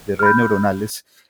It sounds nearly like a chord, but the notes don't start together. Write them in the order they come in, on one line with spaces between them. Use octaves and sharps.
F6 B5 G6